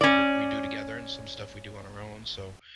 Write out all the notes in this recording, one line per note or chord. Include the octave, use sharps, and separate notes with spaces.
C#4 D5